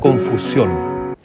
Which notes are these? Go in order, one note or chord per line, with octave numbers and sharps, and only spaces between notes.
C#3 F#3
C#3
B3
F#3
C#3